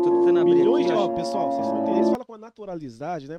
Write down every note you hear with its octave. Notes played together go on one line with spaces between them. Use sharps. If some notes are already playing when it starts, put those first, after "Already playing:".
Already playing: C#3 F3
A#2 C#5
F3
C#3
C#3
C#3
C#3
A2 D5
E5
F3
D5